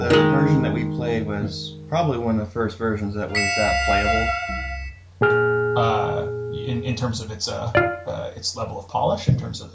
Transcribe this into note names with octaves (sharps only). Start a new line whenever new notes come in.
D#3 G#3
F5 B6 C#7 E7
C2
C2
A#2 G#4 F6
F4 D5